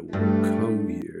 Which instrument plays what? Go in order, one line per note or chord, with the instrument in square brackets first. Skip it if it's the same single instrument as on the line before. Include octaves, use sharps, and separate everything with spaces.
[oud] G2 [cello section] A3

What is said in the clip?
will come here